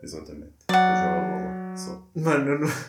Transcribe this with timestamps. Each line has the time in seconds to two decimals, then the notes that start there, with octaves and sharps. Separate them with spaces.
0.69 F#3 D5 F#5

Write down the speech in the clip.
Exatamente. Eu jogava bola. Só. Mano, não-